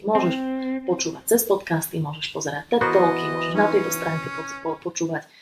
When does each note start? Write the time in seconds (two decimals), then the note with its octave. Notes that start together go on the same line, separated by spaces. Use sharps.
0.15 C4
2.81 E3 B3 F#4 A#4 C5 D#5
3.55 C#4 D#4